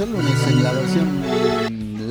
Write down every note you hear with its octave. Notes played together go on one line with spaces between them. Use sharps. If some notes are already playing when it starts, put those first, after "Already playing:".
B2 D3 B5 F6 F#6 C#7
F#3
F#4 G#4 A4 E5 E6 A6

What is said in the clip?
el lunes en la versión